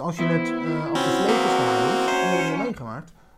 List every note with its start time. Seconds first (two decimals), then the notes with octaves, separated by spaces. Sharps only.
0.19 B3 E4 B4 C5
0.95 C#3 C4 C#4 F4 F#4 G5
1.28 E2 A#3 C4 B4
2.08 C#4 C5 E5 A#5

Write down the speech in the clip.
als, je het, eh, als de slee te zwaar is, en dat hebben we meegemaakt,